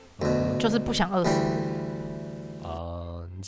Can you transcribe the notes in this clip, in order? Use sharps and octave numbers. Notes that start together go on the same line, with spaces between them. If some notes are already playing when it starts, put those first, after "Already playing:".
D2 B2
D2 E3 G3 G5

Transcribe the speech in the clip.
嗯哼，就是不想饿死的人啊。